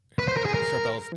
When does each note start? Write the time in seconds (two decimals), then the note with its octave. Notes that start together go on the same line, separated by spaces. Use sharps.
0.19 B4
0.28 C5
0.37 A#4
0.46 G#4
0.54 A#4